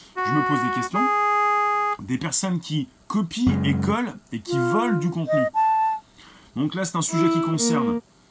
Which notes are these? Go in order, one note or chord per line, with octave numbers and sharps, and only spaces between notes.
F#4
G#4
F#2 C#3 G#3
F4
D#5
A5
E4
A#3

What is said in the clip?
je me pose des questions. Des personnes qui copient et collent et qui volent du contenu. Donc là, c'est un sujet qui concerne